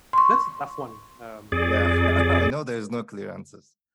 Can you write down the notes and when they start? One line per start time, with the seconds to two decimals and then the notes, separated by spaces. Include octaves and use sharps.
0.13 C6 C#6
1.52 F2 G#4 D5